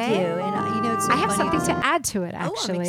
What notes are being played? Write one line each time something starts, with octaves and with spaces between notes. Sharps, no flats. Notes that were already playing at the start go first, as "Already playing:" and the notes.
D3 F#3 A3 A4
A4
G#4
G#2 E3 G#3 G4
F2 D3 F#3 A3
D#4
E4
E2 C3 D#3 F#3 B3 F4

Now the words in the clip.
And uh, you know, it's so I have something to add to it I- actually.